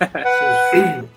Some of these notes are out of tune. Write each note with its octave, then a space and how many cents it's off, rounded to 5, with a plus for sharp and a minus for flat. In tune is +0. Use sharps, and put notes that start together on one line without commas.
B4 +5 F#5 +15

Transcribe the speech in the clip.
Sí.